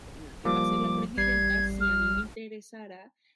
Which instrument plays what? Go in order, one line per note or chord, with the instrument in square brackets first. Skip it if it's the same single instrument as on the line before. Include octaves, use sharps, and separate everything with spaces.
[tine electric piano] F3 G3 A#3 [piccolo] D6
[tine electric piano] A1 G3 C7 [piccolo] G#6
[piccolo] F6